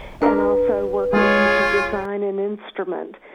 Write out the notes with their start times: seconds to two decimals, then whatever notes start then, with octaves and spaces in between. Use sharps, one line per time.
0.22 D4 A#4 B4
1.13 G#3 F4 G#4 C#5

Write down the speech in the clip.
and also work with you to design an instrument